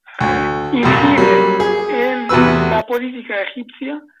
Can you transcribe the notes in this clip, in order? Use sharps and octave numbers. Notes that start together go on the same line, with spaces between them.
D2
A#1 F2 C3 G3
F#3 G3 A#3 C#4
G#4
E2 C3 F#4 B4 E6